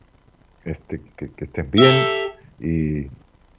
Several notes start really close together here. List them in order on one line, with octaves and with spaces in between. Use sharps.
E5 G4 A4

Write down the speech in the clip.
este, que, que estés bien y,